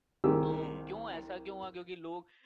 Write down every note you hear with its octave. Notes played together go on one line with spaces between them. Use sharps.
C2 D#3 C4 G4 G#4 E6